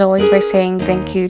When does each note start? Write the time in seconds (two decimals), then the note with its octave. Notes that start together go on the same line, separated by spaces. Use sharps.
0.18 C#4 G#4 A#4 B4
0.79 D#2 D#4